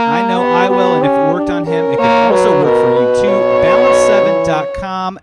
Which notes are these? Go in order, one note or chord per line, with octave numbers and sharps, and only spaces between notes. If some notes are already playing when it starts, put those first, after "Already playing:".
Already playing: A#3
B3 G4
B3
C#4
D4
C#4 A#4
A#3 C#5
F#3 B4
B2 A#4
B4
C#5
E3